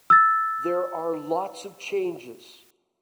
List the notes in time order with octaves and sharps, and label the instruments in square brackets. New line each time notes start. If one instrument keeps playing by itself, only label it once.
[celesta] E6 A6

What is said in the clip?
There are lots of changes.